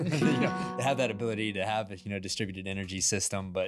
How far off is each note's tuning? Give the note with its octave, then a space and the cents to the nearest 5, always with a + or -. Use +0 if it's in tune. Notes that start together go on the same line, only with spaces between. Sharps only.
F#3 +0 B3 +0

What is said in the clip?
you know to have that ability to have a you know distributed energy system but